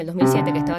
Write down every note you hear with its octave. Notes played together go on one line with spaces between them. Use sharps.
C3
D3